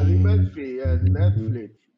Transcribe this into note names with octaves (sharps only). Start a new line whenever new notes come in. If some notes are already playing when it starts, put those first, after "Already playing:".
Already playing: F#2
E2
F#2
G2
A2